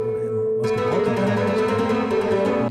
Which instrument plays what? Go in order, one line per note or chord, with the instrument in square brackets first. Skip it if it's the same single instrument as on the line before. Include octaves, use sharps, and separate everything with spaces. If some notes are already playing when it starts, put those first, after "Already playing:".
Already playing: [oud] A3 B3
A3 B3
A3 B3
A3
G#3 A#3
G#3 A#3
G3 A3
G#3 A#3
A3 B3
A3 B3
A3 B3
A#3 C4
A#3 C4
A3 B3
G3 A3
G#3 A#3
G3 A3
B3 C#4